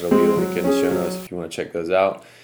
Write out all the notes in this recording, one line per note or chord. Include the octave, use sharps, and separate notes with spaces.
G#3 C4
F#3
C#4 G#4
F#3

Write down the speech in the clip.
There'll be a link in the show notes if you want to check those out.